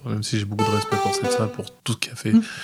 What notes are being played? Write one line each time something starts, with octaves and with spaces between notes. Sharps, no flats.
A4
G4
B3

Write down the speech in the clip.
Même si j'ai beaucoup de respect pour cette salle, pour tout ce qu'a fait Mm.